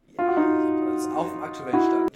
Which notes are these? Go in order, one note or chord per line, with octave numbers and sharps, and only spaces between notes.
F4
F#4
D#4 F4
E4 F#4